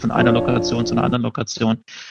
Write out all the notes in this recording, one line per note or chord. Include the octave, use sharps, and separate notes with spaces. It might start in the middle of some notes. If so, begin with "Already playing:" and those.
F2 F3 D4 F4 C#5